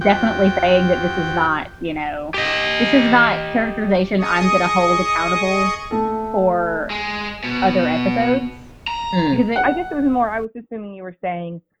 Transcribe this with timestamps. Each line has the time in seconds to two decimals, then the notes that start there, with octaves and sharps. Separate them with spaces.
0.01 F2 F#4 G4 G5
2.34 G4 D#5
4.18 G#4 D#5 C#6 D#6
5.91 A3 A4
6.90 G#3
7.44 B2
8.88 A#5
9.56 F#5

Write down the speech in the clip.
definitely saying that this is not, you know, this is not characterization I'm going to hold accountable for other episodes Mm. because it, I guess it was more. I was assuming you were saying